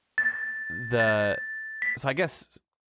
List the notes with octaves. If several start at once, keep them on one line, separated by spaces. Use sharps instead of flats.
A6
A6
B6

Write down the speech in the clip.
The so I guess